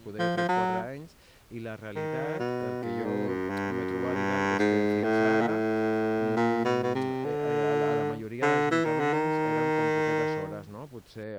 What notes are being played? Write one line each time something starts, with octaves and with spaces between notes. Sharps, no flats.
F3
F3
F#3
D#3
B2
A#2
G#2
F#2
G2
F#2
G2
G#2
A2
A#2
A2
A#2
B2
B2
C3
D3
D3
E3
D#3
D3
D#3